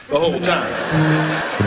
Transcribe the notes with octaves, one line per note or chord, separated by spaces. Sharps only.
F3
D#3